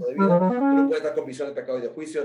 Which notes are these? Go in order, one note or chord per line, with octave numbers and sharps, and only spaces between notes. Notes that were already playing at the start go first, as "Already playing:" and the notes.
G3
F3
F#3
B3
C#4